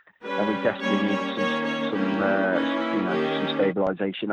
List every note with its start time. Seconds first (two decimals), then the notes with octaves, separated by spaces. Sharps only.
0.23 G3 C#4 B4
0.80 G3 A#3 C#4 C#5
1.08 C#5
1.37 D#3 A#3 C#4 C#5
1.66 C#5
1.93 E3 A#3 C#4 G4
2.50 E3 A#3 C#4 D#4
2.78 E4
3.06 D#3 A#3 C#4 G4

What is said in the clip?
and we desperately needed some some uh, you know just some stabilisation.